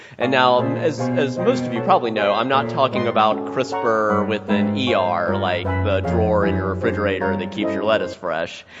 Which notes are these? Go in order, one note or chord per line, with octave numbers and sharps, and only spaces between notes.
A2 A#4 D5 F5 G#5 C#6
A#2 G#4 C5 E5 A5 C6
B2 G4 C5 F5 G#5 C#6
B2 C5 D#5 G5
A4 C#5 F#5 A5 C#6
G4 C5 E5 G#5
A#2 A4 C#5 E5
G#2 B4 D#5 G5 C6
C#4 F#4 A4
A4 C#5 F#5 A#5 C#6
G2 A#4 C#5 F#5 B5
G#2 B4 E5 G5 B5
G#2 C5 F5 G#5 C#6
G2 F4 A#4 D5
F#2 B4 E5 G#5 B5
F2 G#4 C#5 F5
F#2 E4 G4 B4 E5 G#5
F#2 D4 G4 C5
G2 G#4 C#5 F5 A#5 C#6
C#4 E4 A4 C5 D#5
C5